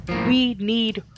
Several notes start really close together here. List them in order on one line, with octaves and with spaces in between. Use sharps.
F3 A#3 A2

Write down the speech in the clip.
we need